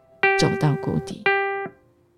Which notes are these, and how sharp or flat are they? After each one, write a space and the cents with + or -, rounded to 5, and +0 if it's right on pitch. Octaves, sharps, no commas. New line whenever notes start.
G4 -10
G4 +10